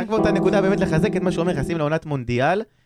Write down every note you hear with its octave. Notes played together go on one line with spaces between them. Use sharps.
E3 F#3 G#3 E4 F#4 G4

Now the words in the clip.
רק באותה נקודה באמת לחזק את מה שהוא אומר, נכנסים לעונת מונדיאל.